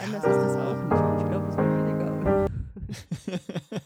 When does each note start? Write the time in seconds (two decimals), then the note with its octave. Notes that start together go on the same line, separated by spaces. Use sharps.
0.23 C3 G3 D4 G4 A#4
0.91 G2 D#3 A#3 D#4 G#4
1.58 D#3 G#3 C4
2.26 G3 D4 G4